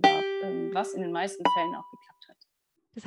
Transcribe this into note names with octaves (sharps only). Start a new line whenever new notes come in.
G4
B5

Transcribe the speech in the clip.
gab, ähm, was in den meisten Fällen auch geklappt hat. Das